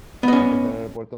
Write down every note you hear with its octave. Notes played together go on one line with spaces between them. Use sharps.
B3 C#4 D#5